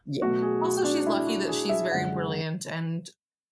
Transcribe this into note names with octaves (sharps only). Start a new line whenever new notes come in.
B2 F#3 A3 F#4
G#4
F#4
D4
E4
F#4
G#4
E5
F#2 D3 G#3 F#5
G#4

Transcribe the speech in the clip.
Yeah. Also, she's lucky that she's very brilliant and